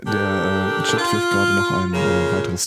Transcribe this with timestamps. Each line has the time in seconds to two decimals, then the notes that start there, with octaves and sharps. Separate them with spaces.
0.06 D4 G4 A4 A#4
0.98 F4
1.93 C#3 A#3 F4